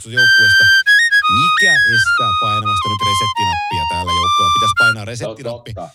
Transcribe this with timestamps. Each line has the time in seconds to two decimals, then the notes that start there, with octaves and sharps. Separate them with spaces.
0.17 G6
0.87 G#6
0.99 A#6
1.11 G#6
1.23 D#6
1.57 A#6
1.76 G#6
1.93 G6
2.06 F6
2.18 D#6
2.65 D#6
2.82 C6
3.00 C6
3.36 A#5
3.53 G#5
3.71 A#5
4.06 C6
4.23 D6
4.77 F6